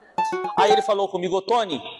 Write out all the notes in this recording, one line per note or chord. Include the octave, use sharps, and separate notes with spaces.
A5
F#4
G#5
A4
G5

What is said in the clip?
Aí ele falou comigo, Tony,